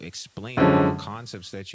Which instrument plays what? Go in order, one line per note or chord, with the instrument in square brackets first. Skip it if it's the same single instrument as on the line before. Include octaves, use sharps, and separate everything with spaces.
[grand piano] F#2 D3 F3 G#3 C#4